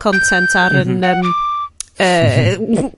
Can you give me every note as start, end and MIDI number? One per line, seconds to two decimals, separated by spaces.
0.13 0.78 91
1.03 1.23 78
1.23 1.64 86